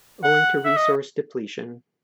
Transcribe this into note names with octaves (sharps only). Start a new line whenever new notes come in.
F#5
E5
D#5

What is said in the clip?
owing to resource depletion,